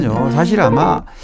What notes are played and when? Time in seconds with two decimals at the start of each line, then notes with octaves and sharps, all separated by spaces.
0.16 A#3 F4
0.64 D3 C5
0.72 A#4
0.82 A4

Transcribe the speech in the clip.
그럼요. 사실 아마